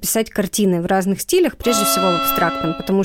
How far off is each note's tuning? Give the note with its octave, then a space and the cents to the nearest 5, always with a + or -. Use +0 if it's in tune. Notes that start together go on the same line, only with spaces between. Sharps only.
C#4 -15 E5 +25